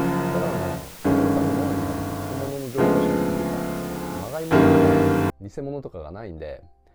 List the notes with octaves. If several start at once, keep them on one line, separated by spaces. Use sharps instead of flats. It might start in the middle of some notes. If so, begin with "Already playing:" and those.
Already playing: F#1 F#2 C#3 F3
G1 F#2 D#3 G#3 C#4
D2 C#3 F3 G#3 B3
G1 F#2 D#3 G3 A#3